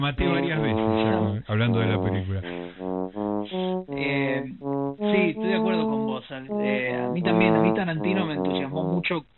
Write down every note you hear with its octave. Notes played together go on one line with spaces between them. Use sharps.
C#3
A2
F#2
F2
F#2
G#2
F#3
C#3
C#3
G#3
A3
G#3
B2
A2
G#2
F#2
F#2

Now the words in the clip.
maté sí. varias veces ya No. hablando de la película. Eh, sí, estoy de acuerdo con vos. Eh, a mí también, a mí Tarantino me entusiasmó mucho